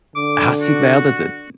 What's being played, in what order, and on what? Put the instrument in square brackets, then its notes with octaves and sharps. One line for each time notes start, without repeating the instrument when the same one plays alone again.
[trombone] D3 [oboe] D6
[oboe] F#4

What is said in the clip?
hässig werden,